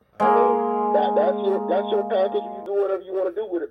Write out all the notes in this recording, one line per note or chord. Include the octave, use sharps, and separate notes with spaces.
G#3 A#3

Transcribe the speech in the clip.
I mean, that that's your that's your package. You do whatever you want to do with it.